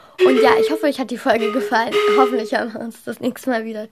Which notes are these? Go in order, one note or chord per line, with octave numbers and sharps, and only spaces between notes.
F#4
G#4
A4
G#4
G#4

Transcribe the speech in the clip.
Und ja, ich hoffe, euch hat die Folge gefallen. Hoffentlich hören wir uns das nächste Mal wieder.